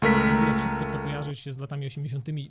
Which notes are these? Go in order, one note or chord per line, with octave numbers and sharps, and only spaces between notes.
C#2 A3 A#4 B6